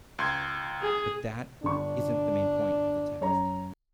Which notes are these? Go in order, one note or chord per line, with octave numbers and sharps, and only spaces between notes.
C#2 C6 G#6
G#4
G1 D4 C#6
F#2 C#5 A#5